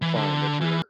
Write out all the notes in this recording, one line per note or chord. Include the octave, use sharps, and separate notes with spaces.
E3
D3
E3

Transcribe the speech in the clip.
find at your,